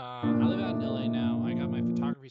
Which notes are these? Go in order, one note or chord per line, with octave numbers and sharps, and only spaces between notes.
A#2 D4
A#2 D4
A3 D#4
A3 D4
A#2
A#2
F3
A#2
F3